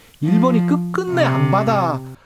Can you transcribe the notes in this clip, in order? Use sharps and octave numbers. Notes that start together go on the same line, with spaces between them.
F3
C3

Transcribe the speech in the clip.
일본이 끝끝내 안 받아